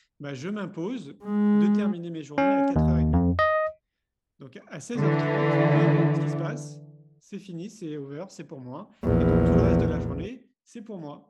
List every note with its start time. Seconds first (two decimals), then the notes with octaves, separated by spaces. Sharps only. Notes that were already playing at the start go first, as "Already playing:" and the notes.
1.25 G#3
2.38 C#4
2.76 D#2
3.13 F2
3.39 D#5
4.97 D3 E3
9.03 A#1 E2